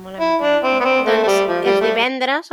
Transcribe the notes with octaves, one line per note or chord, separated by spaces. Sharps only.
E4
D4
C4
B3
C4
A3
A3
G3
F3
G3
A3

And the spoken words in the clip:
molt a mi també. Mm. Doncs és divendres,